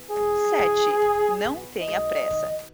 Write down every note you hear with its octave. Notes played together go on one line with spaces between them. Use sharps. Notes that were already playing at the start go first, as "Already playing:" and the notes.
G#4
D#5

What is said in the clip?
7. Não tenha pressa.